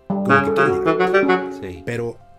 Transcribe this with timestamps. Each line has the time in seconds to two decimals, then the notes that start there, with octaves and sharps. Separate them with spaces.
0.10 G3
0.29 C#3 C#4
0.47 A4
0.57 C#3
0.67 F#4
0.86 E3 A4
0.99 F#3
1.05 F#4
1.13 G3
1.23 C#4
1.28 F#3